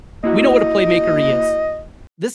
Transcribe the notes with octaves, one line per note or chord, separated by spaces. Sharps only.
A#3 E4 F#4 D#5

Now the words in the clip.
We know what a playmaker he is. This